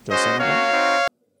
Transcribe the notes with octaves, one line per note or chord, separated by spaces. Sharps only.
G#3 C#4 F#4 C5 D#5
A#3 C#4 F#4 C#5 F5
C4 D#4 F#4